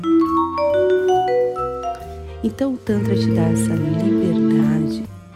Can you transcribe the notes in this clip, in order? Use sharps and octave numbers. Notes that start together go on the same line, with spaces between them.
E4
C#6
A#5
D5
F#4
F#4
F#5
B4
E6
F5
A2 A#4
A3 E4